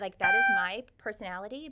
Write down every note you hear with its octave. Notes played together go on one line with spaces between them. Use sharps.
G5